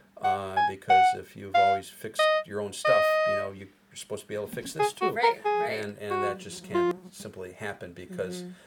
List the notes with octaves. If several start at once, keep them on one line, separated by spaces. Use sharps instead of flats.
F#5
G#5
F#5
F5
D#5
D#5
G#4
F#4
A#4
G#4
F#4
F4